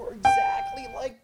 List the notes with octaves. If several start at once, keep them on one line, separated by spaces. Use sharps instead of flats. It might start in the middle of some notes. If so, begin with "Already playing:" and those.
G5